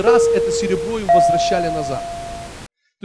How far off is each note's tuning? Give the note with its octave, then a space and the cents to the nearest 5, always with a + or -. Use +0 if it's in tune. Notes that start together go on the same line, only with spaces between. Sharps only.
A#4 -10
F5 -30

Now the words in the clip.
раз это серебро им возвращали назад. То